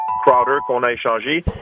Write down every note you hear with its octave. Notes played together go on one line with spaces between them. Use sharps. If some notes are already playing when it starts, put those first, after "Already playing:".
Already playing: F#5 A5
B5
B5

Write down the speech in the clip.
Crowder qu'on a échangé.